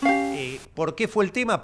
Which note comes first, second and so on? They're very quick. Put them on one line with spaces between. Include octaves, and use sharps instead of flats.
C#4 F5 G4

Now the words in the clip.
Eh, ¿Por qué fue el tema?